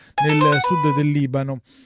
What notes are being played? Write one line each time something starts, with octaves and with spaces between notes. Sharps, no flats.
G#5
A4
C5
F#5
B4